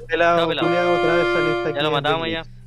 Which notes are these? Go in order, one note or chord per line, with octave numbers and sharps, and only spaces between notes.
F4 D5 F5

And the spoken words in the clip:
Pelado, pelado. otra vez saliste aquí Ya lo matamos ya.